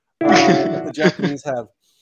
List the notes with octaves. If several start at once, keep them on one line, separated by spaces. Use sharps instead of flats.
D4 E4 F#4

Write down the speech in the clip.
uh, that the Japanese have."